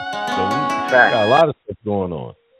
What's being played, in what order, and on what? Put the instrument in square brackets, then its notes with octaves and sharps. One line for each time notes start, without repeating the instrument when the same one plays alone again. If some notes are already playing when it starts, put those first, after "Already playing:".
Already playing: [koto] C#4 [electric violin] F#5
[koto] G#3
B3 C#4
C#4
E4
[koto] F#4 [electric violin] G#5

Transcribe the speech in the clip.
So we Fact. got a lot of stuff going on.